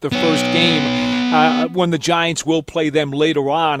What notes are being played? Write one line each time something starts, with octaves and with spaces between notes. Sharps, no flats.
B3 C#5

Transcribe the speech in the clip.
the first game uh, when the Giants will play them later on.